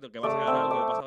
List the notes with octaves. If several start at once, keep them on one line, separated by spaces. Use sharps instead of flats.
A3 D5
C4 E5
A3 D5